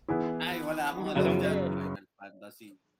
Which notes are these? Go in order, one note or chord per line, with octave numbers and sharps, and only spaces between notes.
E3 B3 E4 G#4
F#2 C#3 F#3 B3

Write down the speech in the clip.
Ay, wala akong alam Anong- dyan. Hindi. Final Fantasy.